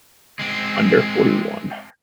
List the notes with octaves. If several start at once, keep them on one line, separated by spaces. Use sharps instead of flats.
G#3 C4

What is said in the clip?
under 41.